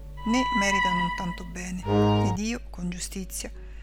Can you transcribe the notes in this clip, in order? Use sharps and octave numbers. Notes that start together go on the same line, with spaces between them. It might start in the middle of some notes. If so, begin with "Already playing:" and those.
B5
G#2 A#4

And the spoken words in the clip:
né meritano tanto bene, ed io, con giustizia,